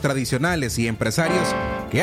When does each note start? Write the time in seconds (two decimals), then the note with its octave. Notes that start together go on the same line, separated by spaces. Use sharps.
1.23 A#2 G3 A3 C#4 C5